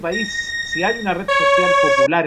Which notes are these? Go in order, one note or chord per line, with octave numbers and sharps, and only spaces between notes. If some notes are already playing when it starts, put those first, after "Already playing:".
A#6
C#5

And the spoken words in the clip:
país, si hay una red social popular